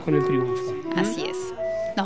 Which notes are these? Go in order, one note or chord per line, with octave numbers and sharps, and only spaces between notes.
F#4
F#4
E4
F#4
E5